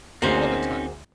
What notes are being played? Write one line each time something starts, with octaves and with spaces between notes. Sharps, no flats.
D2 A#3 C4 C#4 D#4 F#4 G#4 C5